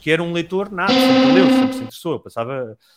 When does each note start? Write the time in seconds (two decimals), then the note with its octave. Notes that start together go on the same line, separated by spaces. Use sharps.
0.89 B3 C4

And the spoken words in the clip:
que era um leitor nato, sempre leu, sempre se interessou, passava